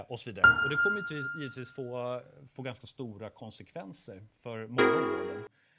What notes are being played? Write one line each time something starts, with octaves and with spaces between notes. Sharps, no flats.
F6
C4 E4 F#4 G#4 A#4